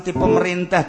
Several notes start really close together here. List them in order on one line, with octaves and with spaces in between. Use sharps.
C3 E4 A3